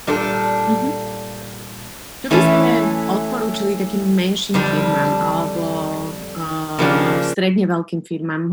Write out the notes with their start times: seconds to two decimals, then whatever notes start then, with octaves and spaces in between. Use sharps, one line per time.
0.07 A#2 G3 D4 A4
2.31 E3 A3 C#4 E4 A4
4.54 F2 D3 G3 D4
6.79 C#3 F3 A#3 D4 G4